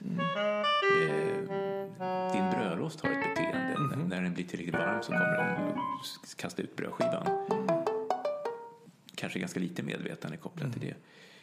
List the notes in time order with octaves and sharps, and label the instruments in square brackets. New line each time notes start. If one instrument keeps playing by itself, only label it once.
[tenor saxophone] C#5
G#3
D5
G4
G3
G3
F#3
[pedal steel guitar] C#4
A4
E4
C4
D#6
F4 G#4 A#4 D5 F#5
D#5 F#5 F#6
B4 F#5 G#5
G#3 D4
C#4 B5 C6
[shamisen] E5
G4
A4
E4
A4
F#5
D5
A#4